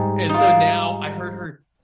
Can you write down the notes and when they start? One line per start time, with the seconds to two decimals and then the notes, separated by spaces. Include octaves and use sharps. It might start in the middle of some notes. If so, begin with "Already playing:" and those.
Already playing: G#2 G3 D#4
0.29 D#4 F4